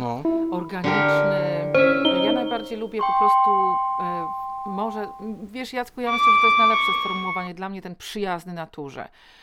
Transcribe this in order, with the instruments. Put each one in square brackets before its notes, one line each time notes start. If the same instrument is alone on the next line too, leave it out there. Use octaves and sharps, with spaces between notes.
[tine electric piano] E4
[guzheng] D3 G4 A#4
[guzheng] C#4 E5 [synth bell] C5
[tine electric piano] D#4 [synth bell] G7
[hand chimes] G5 C6 C#6
[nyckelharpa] D6
C#6